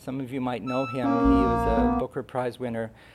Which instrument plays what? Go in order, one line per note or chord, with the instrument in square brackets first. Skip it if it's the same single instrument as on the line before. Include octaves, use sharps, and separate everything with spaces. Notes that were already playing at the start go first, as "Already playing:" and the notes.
[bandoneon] E6
[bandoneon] A#3 [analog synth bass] C#4
[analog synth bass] A#1
B3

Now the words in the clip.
Some of you might know him. He was a Booker Prize winner.